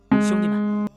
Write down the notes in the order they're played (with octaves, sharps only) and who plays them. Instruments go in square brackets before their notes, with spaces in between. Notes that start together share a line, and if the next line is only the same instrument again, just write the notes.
[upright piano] G#3